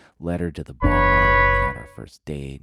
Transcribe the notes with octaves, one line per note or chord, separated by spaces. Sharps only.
F#1 D4 B4 C#5 B5